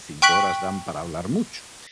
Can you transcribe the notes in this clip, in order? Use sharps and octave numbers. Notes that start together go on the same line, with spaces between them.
G5 C#6 F#6 B6 D7 F#7